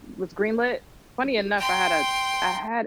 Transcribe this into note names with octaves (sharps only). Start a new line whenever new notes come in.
G5 C6